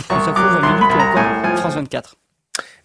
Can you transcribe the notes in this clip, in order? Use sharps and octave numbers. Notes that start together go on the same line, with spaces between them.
C2 C#6
F#3 D6
C2 C6
B5
C2
A#5
A2 G#5
F3 G#5